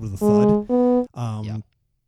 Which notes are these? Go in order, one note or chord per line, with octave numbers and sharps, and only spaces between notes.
G#3
B3